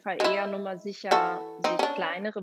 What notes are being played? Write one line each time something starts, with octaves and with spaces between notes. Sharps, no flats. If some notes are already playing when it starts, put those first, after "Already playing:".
G#3 E4
E3 F#4 A4
C4 D#4
C#4 D4